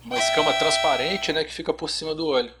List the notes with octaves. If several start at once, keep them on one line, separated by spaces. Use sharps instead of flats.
E5 G5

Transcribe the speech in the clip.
Uma escama transparente, né, que fica por cima do olho.